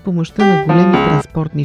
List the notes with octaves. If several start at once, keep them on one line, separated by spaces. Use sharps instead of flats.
G4
F3
C#2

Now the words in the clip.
помощта на големи транспортни